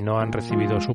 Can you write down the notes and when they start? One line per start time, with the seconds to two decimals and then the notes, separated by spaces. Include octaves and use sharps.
0.21 A#2
0.49 F3 G#3 F4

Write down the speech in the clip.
no han recibido su